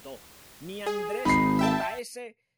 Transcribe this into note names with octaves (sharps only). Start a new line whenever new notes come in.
G#4
G#1 D#4 B5 C7
E5 G5 A5